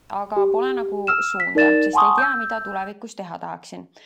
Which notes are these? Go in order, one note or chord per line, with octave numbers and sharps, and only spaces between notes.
G4
E6 F6 E7
B6
D#4 A#4 D5 A6 E7
F#5 G#5 A5 C6 C#6 D#6
E6 G6